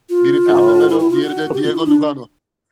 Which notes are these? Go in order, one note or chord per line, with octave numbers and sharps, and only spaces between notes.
F4
E4
E4
F4
F#4
G4
F4
E4
D4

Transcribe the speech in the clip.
Biri Felipe. Melo, diğeri de Diego Lugano.